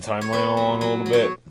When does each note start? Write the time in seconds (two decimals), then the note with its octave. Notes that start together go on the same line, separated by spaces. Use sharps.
0.21 C#5
0.32 B3 B4
0.57 F#3
0.81 F#3
1.06 F#3
1.13 C#5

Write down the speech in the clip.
timeline along a little bit.